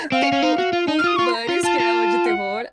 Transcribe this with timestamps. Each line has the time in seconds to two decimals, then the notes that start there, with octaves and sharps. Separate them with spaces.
0.12 C4 F5
0.22 C#4
0.32 C#4
0.42 D#4
0.58 F#4
0.73 F4
0.88 D#4
0.98 F6
1.04 F4 D#6
1.16 F4 C#6
1.25 C6
1.34 A#5
1.49 F4
1.64 F4 A5
1.80 F4
2.25 F#5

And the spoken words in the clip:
Tem o Spook Buddies, que é o de terror.